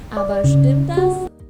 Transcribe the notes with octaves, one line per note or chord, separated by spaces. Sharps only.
D5
C#3
F#4